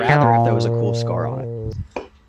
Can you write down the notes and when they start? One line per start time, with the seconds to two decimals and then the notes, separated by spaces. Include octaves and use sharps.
0.09 D3
0.23 A#2
1.31 C3
1.44 A#2
1.58 A2